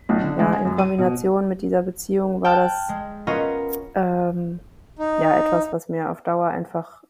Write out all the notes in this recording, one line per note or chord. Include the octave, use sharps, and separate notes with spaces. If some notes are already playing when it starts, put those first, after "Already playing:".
B1
D3
G#3
G#5
F#2
D#7
B2
G5 A5 F6 F#6
G#3
B3 C#4 F4 A#4 D#5
D#4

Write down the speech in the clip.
ja, in Kombination mit dieser Beziehung war das ähm, ja etwas, was mir auf Dauer einfach